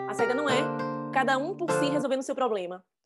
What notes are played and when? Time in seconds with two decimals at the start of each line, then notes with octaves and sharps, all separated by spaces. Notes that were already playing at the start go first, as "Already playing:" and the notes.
Already playing: C3 G4
0.19 A#4
0.49 D3 A#3 D4 C5
0.79 C5
1.68 D3 F3 D4 C5